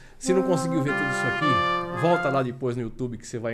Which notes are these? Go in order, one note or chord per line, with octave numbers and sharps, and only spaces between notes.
C4
G3 F4
F3 D5
G#4
F5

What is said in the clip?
Se não conseguiu ver tudo isso aqui, volta lá depois no YouTube que você vai